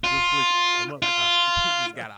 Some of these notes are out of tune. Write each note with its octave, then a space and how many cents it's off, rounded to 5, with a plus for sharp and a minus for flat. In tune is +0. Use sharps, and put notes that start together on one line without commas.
F4 +10
F4 -5